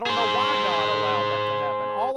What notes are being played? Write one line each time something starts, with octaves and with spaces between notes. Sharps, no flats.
G#4 C5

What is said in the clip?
don't know why God allowed that to happen. All